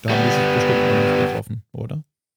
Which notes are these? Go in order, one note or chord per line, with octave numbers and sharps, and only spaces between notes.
G3 B3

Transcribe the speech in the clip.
Da haben die sich bestimmt noch nicht getroffen, oder?